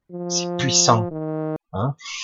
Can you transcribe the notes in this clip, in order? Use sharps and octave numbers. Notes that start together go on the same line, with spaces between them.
F3
D#3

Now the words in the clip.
c'est puissant. Hein